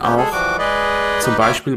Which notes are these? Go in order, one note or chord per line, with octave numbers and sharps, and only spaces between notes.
A3 B3 C#4 G4
G#3 G#4 A4
E3 F3 G3 F#4 D6
G#3 G#4 B4 D5 D#5
D#4 G4 B4
C#3 F4 C#5 E5 D6 F6